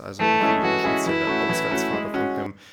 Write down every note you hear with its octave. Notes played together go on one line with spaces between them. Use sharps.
E3 A3
G#3 C#4 E4 G#4
E3 F#4
G#3 C#4 E4 G#4
E3 E4
A3 C#4 F#4
E3
A3 C#4 F#4
G#3
C#4 F#4